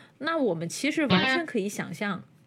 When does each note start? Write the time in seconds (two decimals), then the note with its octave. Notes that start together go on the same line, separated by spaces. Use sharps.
1.10 F#3
1.17 D#4
1.23 C4